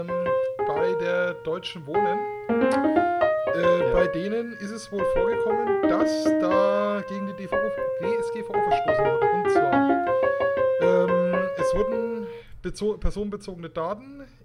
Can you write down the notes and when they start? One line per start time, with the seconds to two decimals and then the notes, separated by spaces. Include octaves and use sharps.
0.08 C5
0.26 C5
0.59 G#4
0.76 A#4
1.94 G#4
2.49 A#3
2.61 C4
2.72 C#4
2.84 D#4
2.96 F4
3.21 D#5
3.47 C#5
3.63 C5
3.80 A#4
3.97 C#5
4.99 C5
5.16 A#4
5.32 A#4
5.50 G#4
5.67 G4
5.83 D#4
6.00 D#4
6.25 D#4
6.51 C5
7.52 C#5
7.78 C5
8.03 A#4
8.54 G#4
8.71 F5
8.88 D#5
8.99 G#4
9.05 A#4
9.22 G#4
9.45 G4
9.55 F4
9.72 C#4
9.89 F4
10.07 C5
10.23 C#5
10.40 C#5
10.57 C5
10.82 A#4
11.08 C5
11.33 C#5
11.59 C5
11.76 C5
11.92 A#4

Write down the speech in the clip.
ähm, bei der Deutschen Wohnen. Äh, ja. Bei denen ist es wohl vorgekommen, dass da gegen die DVO, DSGVO verstoßen wurde. Und zwar, ähm, es wurden personenbezogene Daten